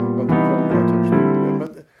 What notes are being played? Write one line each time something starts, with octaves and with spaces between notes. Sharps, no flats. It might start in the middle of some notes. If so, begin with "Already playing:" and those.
Already playing: A#2 G3 B3
C3 E3 G3 B3 D#4
A2 F3 A#3
D3 G3 C4 E4